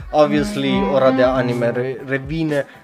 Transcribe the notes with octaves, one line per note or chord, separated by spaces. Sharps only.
G#3
G3
C4
C3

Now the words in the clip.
Obviously, ora de anime re- revine